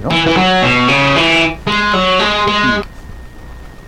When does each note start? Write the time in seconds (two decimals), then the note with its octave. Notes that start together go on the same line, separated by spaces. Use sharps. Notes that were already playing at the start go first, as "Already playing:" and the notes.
0.10 E3
0.26 E3
0.37 F#3
0.62 B2
0.88 C#3
1.16 E3
1.67 G#3
1.94 F#3
2.20 G#3
2.47 G#3